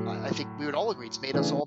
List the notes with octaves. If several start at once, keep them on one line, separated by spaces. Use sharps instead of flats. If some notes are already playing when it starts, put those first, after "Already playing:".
Already playing: A2 F#3 A3
C#3 E3 A3 D4 G#4